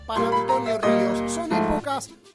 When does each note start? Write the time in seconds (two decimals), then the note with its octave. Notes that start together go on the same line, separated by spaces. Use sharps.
0.16 A#2 G3 A#3 C6
0.32 B5
0.49 A#5
0.66 E5
0.83 A#2 G3 A#3 D#5
1.51 G#2 F3 A3